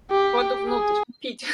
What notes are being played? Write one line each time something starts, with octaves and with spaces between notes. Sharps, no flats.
G4
G4
G#4